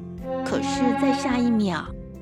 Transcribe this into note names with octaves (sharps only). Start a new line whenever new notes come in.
C4
C#4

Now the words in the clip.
可是，在下一秒，